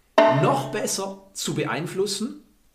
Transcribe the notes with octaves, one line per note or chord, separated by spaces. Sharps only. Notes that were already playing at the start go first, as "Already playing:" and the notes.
A3 D4 E5